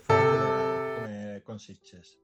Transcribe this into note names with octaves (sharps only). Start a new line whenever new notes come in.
C3 A4